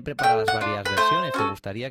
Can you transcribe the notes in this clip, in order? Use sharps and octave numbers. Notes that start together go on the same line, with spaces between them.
F#5
A3 G5
F#5
D4 F4
B4
A3 C5
C#4 F#4 A4